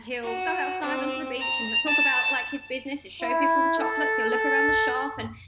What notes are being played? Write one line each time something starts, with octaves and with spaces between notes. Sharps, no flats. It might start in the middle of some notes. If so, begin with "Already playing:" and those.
F#4
C4
A#5
A5
E4
A4
A4